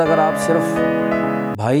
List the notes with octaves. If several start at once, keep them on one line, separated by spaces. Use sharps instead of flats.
G#3 D5
C#3
D5
E3
B3 D#5
G#3
E5
C#3